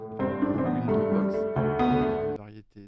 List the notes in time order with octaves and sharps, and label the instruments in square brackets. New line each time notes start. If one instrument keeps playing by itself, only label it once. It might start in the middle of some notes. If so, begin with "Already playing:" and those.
Already playing: [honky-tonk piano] A2
G2 C4
D4
E3 C4
B3
G2 A3
G3
G3
A3
D2 A3
B3
D3
A3